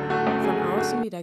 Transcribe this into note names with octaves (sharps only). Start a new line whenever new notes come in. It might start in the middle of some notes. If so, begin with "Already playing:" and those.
Already playing: D2 D3 F#3 A3 A4
A3 F#4
D2
F#3 G#4
D3
A3 F#4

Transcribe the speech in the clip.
von außen wieder